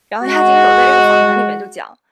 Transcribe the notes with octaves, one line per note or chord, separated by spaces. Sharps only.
G#3 F#4